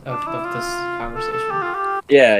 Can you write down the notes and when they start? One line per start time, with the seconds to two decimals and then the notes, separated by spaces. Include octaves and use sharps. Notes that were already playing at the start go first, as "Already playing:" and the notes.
0.08 D4
0.27 E4
0.45 F4
1.15 A4
1.33 A4
1.51 G4
1.62 F4
1.74 G4